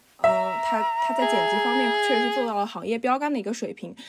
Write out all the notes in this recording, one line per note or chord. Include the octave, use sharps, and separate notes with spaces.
E5 A#5
G#4